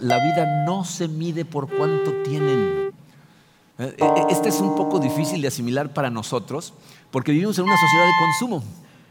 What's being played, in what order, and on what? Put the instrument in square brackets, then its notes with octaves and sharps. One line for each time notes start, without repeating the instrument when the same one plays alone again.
[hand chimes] F5
[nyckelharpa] G4
G4
[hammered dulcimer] D3 D#3
[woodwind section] A5 C6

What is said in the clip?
La vida no se mide por cuánto tienen. Eh, Esta es un poco difícil de asimilar para nosotros porque vivimos en una sociedad de consumo.